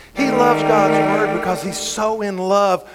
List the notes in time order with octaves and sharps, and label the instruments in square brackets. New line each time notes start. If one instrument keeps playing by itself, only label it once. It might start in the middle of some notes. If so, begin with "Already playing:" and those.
[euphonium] D#3 [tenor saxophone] G3 [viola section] A3 A#4